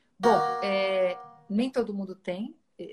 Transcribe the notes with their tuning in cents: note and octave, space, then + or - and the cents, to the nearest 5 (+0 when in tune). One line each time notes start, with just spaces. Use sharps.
A#3 +20 F#4 +15